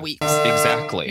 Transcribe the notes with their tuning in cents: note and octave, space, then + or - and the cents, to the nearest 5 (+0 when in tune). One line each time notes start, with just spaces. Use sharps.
D3 +40 E5 +45